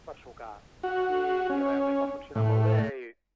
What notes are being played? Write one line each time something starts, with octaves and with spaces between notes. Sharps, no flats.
F#4
C#4
A2